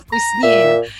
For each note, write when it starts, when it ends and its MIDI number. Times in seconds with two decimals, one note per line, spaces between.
0.13 0.42 82
0.43 0.80 46
0.43 0.76 76